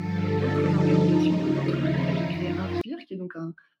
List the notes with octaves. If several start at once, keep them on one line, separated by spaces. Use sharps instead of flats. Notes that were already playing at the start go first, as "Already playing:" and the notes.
Already playing: G2 D3 F3 A4
D#4
D#2 C#3 F3 D#4
E4
F#2 D#3 F4